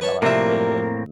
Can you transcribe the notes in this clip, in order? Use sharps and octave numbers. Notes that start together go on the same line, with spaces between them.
B4 C#5 A5
A2 C3 F3 G3 A#3 C4 A#4 E5